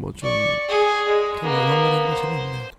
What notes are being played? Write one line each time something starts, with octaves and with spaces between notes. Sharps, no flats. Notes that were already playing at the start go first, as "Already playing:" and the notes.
D5 C#6
G#4
G#3
A#3 B3
C5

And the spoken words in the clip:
뭐좀 뭐 음악만 하는 건 재미없네요.